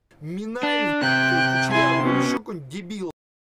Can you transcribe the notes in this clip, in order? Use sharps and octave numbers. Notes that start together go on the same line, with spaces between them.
D4
C3 G5 F#6
E4 G#5 C6
B2 C#4